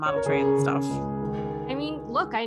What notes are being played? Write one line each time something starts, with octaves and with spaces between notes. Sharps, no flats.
C#5
A#4
C#3 G#4
C#3
C#2
D#3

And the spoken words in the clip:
model train stuff. I mean, look, I